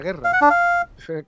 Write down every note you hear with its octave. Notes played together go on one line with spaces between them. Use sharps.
F5
F#5
D4
F5